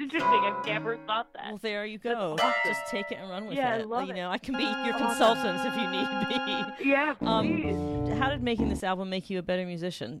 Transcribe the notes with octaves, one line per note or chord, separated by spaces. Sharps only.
C3 F#3 G#3 C#4 B4 C5
D#3 C#4
D5 E5 F5 A#5
C4 G#5 F6
A#1
D#2 A#2 G3
F2 D3
F#1 B1
F#1 D2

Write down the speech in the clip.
interesting. I've never thought that. Well, there you go. Awesome. Just take it and run with Yeah, I it. love you it. know, I can be your Awesome. consultants if you need be. yeah, Um, please. How did making this album make you a better musician?